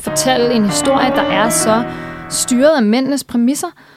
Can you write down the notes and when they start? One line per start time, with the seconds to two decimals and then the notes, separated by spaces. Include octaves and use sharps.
0.07 D2 D#4
0.38 C3 D#3
0.69 D#2 D4
0.84 C#4
0.99 D#3 C#4
1.14 D4
1.29 E2 D#4
1.45 E4
1.60 B2 F#4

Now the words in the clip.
fortælle en historie, der er så styret af mændenes præmisser,